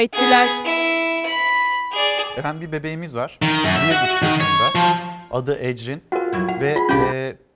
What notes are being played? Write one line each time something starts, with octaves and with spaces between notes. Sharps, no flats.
B3 G#4
E4
B5
G#4 D5
D#3
F#2
E5
F#4
D#3
C#5
F3
F4 F#4 A#4 F#5
F2 F#3 E4
F5 F#5
F4 G#4 B5
C2 C#4 D4 G4 G#4 F5 B5 G6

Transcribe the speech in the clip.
ettiler. Efendim bir bebeğimiz var. Bir buçuk yaşında. Adı Ecrin ve e,